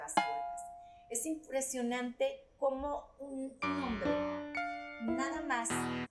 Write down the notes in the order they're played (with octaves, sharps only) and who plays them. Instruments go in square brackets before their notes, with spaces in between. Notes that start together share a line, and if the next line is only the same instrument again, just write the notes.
[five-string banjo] F5 G#5 B5
[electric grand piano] F#2 D6 D7
[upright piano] D4
[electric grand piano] F5 C#7
[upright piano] E4
[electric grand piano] E2 B2 B3